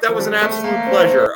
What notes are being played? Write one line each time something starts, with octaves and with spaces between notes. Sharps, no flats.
F3
G3
A3
A#3
C4
C4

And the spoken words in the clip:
That was an absolute pleasure.